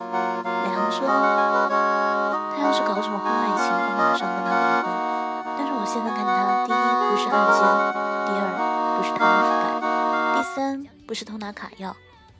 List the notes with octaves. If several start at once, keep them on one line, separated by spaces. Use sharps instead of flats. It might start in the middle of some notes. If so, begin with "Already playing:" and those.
Already playing: F#3 A#3 F4
F#5
F#3 A#3 F4 F5
D#5
G#3 C#4 F#4 D#5
F#5
G#5
B4
G#3 C#4 F#4 C#5
G#3 D#4 F#4 D#5
F#5
G#3 D#4 F#4 F#5
G#5
A#3 C#4 F4 F#5
F5
D#5
A#3 C#4 F4 F#5
G#5
F#5
A#3 D#4 F#4
A#3 D#4 F#4
B3 F#4 G#5
F#5
F#5
B3 F#4 F#5
G#4
G#3 C#4 F#4 G#4
A#4
B4
F#5
G#3 C#4 F#4
A#3 D#4 F#4
A#3 D#4 F#4 F5
G#5
A#3 D#4 F#4 F#5
F5
F#4